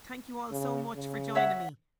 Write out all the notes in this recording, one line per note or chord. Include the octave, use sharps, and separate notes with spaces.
C#3
C#3
C#5 E5 F#5